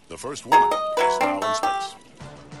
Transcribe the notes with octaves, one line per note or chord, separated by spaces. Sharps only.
F#3 G#4 A#5
D#5
F#3 E4 B4
C4 D4
A3
G4